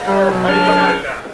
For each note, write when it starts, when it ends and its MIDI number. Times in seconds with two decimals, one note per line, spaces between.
0.07 0.29 55
0.32 0.47 47
0.32 0.47 54
0.48 0.97 37
0.48 0.97 49
0.48 0.97 54
0.48 0.97 62
0.48 0.97 81
0.48 0.97 89